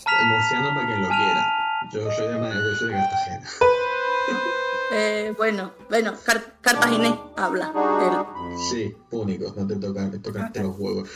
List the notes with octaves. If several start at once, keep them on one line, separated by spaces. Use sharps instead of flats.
A5 A#5 F6 B6 F7
G#5 A5 F6 D#7 F7
D#5
F#6
G5
B4 C5
B2 D#3 G#3 D4 D6
D#4
G3 D4 D#4 F#4 G#4
F2 B5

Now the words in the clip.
murciano para quien lo quiera. Yo soy de, Ma- yo soy de Cartagena. Eh, bueno, bueno, car- cartaginés habla él. Sí, único, no te toca, te tocarte los huevos.